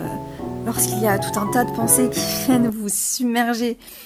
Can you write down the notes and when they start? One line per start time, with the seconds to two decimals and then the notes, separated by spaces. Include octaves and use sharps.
0.04 D#2 C#3 E3 A5
0.39 E2 B2 F#3
0.75 C#2 B2 F#3
0.92 F#5
1.09 F#2 C#3 E3 E5
1.19 G#5
1.27 A5
1.37 C#6
1.45 C#2 C#3 F#3 B5
1.62 A5
1.80 D#2 C#3 E3 G#5
1.89 B4
1.98 G#4
2.16 G#2 E3
2.51 C#3 E3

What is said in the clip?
Lorsqu'il y a tout un tas de pensées qui viennent vous submerger,